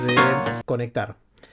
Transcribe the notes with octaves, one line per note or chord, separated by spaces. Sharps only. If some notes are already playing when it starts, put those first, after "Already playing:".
Already playing: D#4
D#5
A#2 F#3 A#3 F4 C#5
A#2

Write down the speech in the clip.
de conectar.